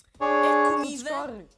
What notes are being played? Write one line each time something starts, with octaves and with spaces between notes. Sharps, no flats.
D4 G#4 C#5